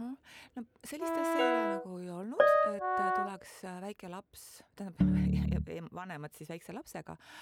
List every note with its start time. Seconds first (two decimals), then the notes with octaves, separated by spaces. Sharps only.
1.02 E4
1.39 B4 F#5 F#6
2.40 D5 D#5
2.81 F#4
5.00 D1 D2 F#3 D4